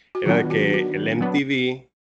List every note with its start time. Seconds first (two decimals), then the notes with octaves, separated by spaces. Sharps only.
0.15 F#4
0.26 D#3 F#3 B3 D4 F4
0.50 F#4
0.74 F#4
1.21 F#3 B3 D4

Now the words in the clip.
era de que el MTV